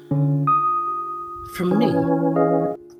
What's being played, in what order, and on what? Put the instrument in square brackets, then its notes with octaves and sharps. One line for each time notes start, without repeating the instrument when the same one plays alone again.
[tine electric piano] D3 C#4
D#6
[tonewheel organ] E3 C#4
[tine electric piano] G#4 D#5 F5